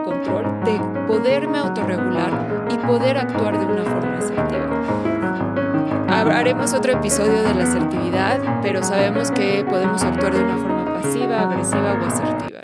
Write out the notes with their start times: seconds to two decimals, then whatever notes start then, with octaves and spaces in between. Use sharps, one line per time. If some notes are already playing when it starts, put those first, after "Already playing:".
Already playing: D#4
0.11 C#4
0.28 G#2
0.44 G#2
0.62 F#3
0.79 G#2
0.95 C#4
1.13 A#3
1.30 C#3
1.47 D#4
1.63 F#3
1.81 G#2
1.98 B3
2.15 E3
2.32 A#1
2.50 G#3
2.67 A#3
2.83 A#2
3.00 A#2
3.18 B3
3.35 G#2
3.52 D#4
3.69 G#3
3.86 B1
4.03 B3
4.20 G#3
4.37 D#2
4.54 C#4
4.71 A#3
4.88 G#2
5.05 E4
5.22 F#3
5.40 G#1
5.56 C#4
5.74 D#3
5.91 G#1
6.08 F#3
6.26 D#3
6.43 A#1
6.59 A#3
6.77 G#3
6.93 D#2
7.11 C#4
7.28 F#3
7.45 E2
7.61 B3
7.79 D#3
7.96 G#1
8.13 G#1
8.30 C#4
8.47 A#2
8.65 G#4
8.81 F#3
8.98 A#1
9.15 C#4
9.32 B3
9.50 C#3
9.67 F#4
9.84 F#3
10.01 E2
10.18 C#4
10.35 A#3
10.52 C#3
10.69 D#4
10.87 D#4
11.04 C#3
11.21 F#4
11.38 F#3
11.55 G#1
11.72 G#1
11.89 A#3
12.06 B1
12.23 D#4